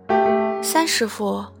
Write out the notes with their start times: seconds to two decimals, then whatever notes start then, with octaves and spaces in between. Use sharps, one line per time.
0.09 A3 G4
0.26 A3